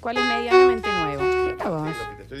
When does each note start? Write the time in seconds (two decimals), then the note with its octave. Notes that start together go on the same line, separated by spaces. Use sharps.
0.16 G#4
0.51 F#4
0.84 G#4
1.19 F#4
1.87 G#4